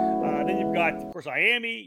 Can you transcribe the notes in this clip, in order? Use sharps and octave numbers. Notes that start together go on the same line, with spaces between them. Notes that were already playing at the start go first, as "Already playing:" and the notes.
Already playing: F#3 A3 C#4 E4 F#4
E3 G#3 B3